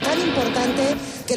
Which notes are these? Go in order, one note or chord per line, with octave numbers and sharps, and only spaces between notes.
A3 C4 C#4 F4 B4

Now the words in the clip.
tan importante que